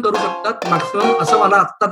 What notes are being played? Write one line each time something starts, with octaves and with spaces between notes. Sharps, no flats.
F3 C#4
G4 D5
C5
F#4 A#4 G5
D#3 A#4 F#5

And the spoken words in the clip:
करू शकतात मॅक्सिमम असं मला आत्ता